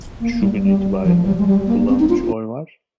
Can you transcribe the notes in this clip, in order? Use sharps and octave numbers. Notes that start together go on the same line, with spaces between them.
A#3
G3
G3
F3
G3
G#3
G3
A#3
C4
D#4
F4